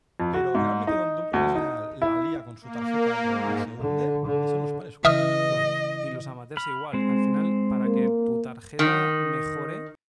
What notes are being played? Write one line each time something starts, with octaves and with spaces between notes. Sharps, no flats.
F2
F#4
G#2
D#4
D2
D#4
E4
A#3
G#2
D3
D3
C#3 E3 D#5 E5 D#6 F6
B5 F6
G#3 C4
A#3
D#3